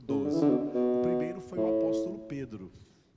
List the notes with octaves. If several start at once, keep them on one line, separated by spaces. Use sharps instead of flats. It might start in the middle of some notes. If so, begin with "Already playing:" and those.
C#3
D3
E3
D3
B2
B2
A2